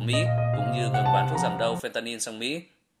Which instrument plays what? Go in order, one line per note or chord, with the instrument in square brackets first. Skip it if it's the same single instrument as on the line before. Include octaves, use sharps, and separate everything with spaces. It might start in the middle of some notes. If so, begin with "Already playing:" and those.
Already playing: [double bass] A#2
[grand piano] D#5
F5
D#5
[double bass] C3 [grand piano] F5
[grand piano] F#5
A5
F#5
[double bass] F3 [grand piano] A#5